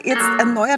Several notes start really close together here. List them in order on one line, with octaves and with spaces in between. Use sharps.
A4 A#3 F#3